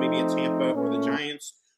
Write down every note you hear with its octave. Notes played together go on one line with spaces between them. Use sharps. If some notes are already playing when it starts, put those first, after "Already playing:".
Already playing: F3 A3 C4 D#4
A#2 A3 C#4